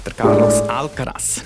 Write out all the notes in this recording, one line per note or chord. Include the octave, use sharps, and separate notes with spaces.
A2 G#3 D4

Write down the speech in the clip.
Der Carlos Alcaraz.